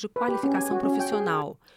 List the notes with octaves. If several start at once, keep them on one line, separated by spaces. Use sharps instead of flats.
B4
G4
C#4
G#5
F#4
C#4
G5
G#4
G#5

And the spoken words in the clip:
de qualificação profissional.